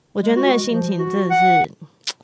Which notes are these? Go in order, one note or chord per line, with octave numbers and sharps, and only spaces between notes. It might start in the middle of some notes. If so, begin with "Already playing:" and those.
G#3
F#4
G#3
F3
F#4
F#5